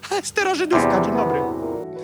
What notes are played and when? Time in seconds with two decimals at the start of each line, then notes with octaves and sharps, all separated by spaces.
0.73 E2 C3 G3
1.14 B3
1.61 A#2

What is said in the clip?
A sterożydówka, dzień dobry.